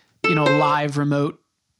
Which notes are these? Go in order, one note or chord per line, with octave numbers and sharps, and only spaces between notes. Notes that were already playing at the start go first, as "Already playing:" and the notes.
A4
C5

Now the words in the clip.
you know, live remote